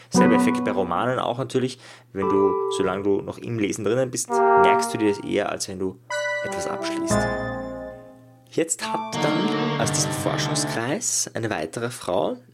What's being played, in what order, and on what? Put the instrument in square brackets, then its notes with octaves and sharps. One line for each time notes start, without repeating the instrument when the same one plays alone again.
[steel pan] F#3 B3 B4
[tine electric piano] G4 A4 B5 D6
[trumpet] A#3 [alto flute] G4
[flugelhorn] D5 [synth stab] B5 F#6 B6
[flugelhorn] G3
E4
[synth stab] A#1 G#3 A6 [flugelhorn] C4
[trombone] A3 [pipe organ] D6
[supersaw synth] D3 [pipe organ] D#3 A3 D#4 [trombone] F#3 [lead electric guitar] A#3
[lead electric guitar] G2 [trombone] C3 [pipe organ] D#4
[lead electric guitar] D2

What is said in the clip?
Selber Effekt bei Romanen auch natürlich. Wenn du, solange du noch im Lesen drinnen bist, merkst du dir das eher, als wenn du etwas abschließt. Jetzt hat dann aus diesem Forschungskreis eine weitere Frau,